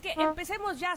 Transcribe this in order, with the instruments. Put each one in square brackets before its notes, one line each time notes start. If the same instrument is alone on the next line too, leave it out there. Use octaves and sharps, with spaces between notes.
[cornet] D#4